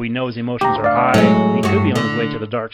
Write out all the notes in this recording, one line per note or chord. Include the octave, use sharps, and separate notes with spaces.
D2 G4 A#5
D5 F5
A2 F#3 G#3
G2 F#4
D3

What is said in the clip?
we know his emotions are high and he could be on his way to the dark